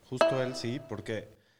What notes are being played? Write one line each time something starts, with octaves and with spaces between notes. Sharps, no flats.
E4